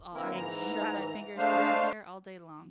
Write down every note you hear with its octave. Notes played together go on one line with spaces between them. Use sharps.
D3 E3 A#3 C4 E4 A#4
G#2 E3 A#5
G#3 A3 D4 C5 F5